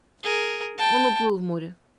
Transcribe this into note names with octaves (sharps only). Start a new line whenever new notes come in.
G#4 A#4
G5 A5